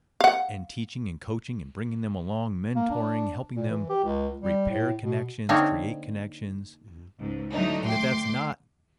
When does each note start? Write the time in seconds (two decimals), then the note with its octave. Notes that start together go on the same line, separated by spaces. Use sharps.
0.21 F5 F#5
2.76 A#3
2.90 D4
3.56 A#2
3.69 E3
3.89 G4
4.04 C#2
4.41 G3
4.70 A2
5.00 B2
5.49 D3 A#3 C4 D#4 C#5
7.20 C#2 G#2
7.52 D3 E3 F#3 A3 D4 D#4
7.86 D2 G5 C6 D6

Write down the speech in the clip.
and teaching and coaching and bringing them along, mentoring, helping them repair connections, create connections, mm-hmm. and that that's not